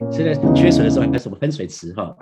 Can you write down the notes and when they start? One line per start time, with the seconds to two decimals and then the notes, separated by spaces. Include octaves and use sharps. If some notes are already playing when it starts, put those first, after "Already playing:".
Already playing: A#2 A#3 C#4
0.43 E2 C#3 E3 G#3 D#4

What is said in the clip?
现在缺水的时候还什么喷水池哈？